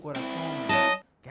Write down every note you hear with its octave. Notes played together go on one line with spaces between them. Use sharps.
C4 E4
F#3 D#5 A5